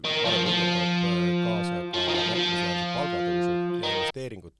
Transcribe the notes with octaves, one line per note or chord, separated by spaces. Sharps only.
D#3
F3
F3
F3
D#3
F3
F3
D#3